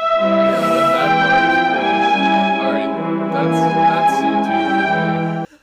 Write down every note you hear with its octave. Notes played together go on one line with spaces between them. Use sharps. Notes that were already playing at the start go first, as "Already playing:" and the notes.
Already playing: E5
G3 C4 E4
E3 A#3 E4 E5
E3 G#3 C4 G5
F3 C4 E4
G3 A#3 E4 G#5
G3 C#4 E4
G#3 C#4 E4
E3 G3 C4 E4
E3 A#3 C#4 E4 G#5
G3 C4 E4
G#3 C#4 E4
G3 C#4 E4 G5
E3 G#3 E4